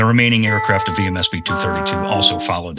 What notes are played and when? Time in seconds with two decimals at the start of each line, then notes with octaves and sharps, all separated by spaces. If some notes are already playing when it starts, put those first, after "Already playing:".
0.47 A4 B6
1.48 G3 C#6 F6
2.13 D#4 F5